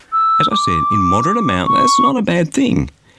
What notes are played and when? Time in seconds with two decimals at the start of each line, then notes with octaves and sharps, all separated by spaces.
0.12 E6
0.51 D6
1.66 C#6